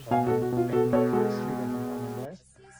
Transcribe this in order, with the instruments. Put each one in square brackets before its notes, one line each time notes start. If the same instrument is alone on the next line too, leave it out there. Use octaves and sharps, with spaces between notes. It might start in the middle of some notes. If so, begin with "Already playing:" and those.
[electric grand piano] B2 [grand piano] F5 G#5
[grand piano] F#4 A4
[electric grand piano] B2
[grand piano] F#4
[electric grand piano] B2 [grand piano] F4
[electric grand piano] B2 [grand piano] F#4 A4
[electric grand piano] B2 [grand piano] A4 C#5
[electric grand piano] G#3 [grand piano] F#4 A4